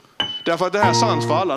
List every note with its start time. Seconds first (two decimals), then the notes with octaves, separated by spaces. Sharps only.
0.20 F#7
0.82 A#2 A#5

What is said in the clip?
Därför att det här är sant för alla.